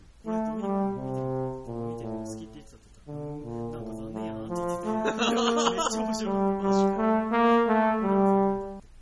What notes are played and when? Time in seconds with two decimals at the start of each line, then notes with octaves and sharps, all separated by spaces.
0.26 A3
0.60 G3
0.96 C3
1.66 A#2
2.02 A2
3.07 D3
3.43 A#2
3.79 A2
4.14 A2
4.49 F3
4.84 A3
5.19 A#3
5.90 A3
6.26 G3
6.62 G3
6.97 A3
7.32 A#3
7.67 A3
8.02 G3